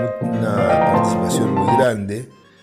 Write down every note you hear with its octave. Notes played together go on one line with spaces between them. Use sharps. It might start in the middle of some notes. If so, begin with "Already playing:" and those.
Already playing: C5 D#5
A#2 F3
A2 F3 D5 F5
D#5 G5
G5 A#5
A2 F3 A5 C6
C3 D#3
A5
A2 G5 A#5